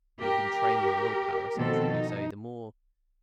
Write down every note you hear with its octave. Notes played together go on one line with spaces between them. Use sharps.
G4 A#4
B2 D#3 F3 C4 A4
D#4